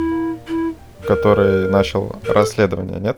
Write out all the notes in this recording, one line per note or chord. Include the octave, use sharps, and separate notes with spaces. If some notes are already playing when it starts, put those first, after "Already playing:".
Already playing: E4
E4
A#4
A#4
A4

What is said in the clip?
который начал расследование, нет?